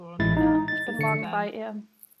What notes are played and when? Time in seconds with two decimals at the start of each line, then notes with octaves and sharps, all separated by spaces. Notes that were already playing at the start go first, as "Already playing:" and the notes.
0.19 A1 G#3 E4 A6
0.37 D#4
0.68 A6
0.99 D3 C#7